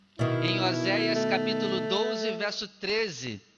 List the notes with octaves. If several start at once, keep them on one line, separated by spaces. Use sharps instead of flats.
B2 D#3 E4
A3